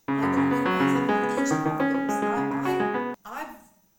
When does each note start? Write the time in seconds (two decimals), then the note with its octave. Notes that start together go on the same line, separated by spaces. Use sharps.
0.08 C#3
0.22 F#2
0.37 C#3
0.51 B3
0.66 F#3
0.80 C#3
0.95 B3
1.09 G#3
1.23 B3
1.37 C#4
1.51 D#3
1.65 D#3
1.80 C#4
1.94 C#4
2.09 G#3
2.22 G#3
2.37 C#3
2.51 C#3
2.65 F#4
2.80 G#3
2.94 B3